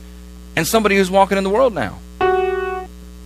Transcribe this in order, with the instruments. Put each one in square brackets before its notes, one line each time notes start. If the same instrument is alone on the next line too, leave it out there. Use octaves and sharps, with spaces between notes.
[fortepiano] F#4 [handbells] G4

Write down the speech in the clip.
and somebody who's walking in the world now